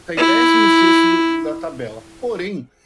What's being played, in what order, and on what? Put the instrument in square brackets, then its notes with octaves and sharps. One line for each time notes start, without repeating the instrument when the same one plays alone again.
[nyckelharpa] E4